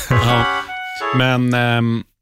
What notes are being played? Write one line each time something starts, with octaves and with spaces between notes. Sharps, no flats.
E4 F4 G#4 B4 C#5 E5
C#4 G4 F#5 B5
F#5
E4 G#4 A4 C#5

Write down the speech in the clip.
Ja. Men ehm,